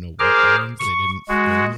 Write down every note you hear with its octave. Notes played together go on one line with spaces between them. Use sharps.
G#4 A#4 C5 D6 F6
C#6
G#3 F#4